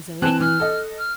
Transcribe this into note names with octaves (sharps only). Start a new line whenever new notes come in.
E3 C4 A5 F#6
E3 F6
A4 D#5
F6